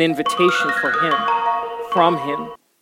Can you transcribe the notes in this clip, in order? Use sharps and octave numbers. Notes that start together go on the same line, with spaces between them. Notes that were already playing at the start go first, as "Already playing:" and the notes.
Already playing: A#4
F5
B4 C#6
D#6
B4 F6
F#6
F5 F6
A#6
B4 G#6
F#6
A#4 D#6
F5 C#6
A#4 A#5
F5
A#4
A#4
C#6
F5 B5
F5
A#4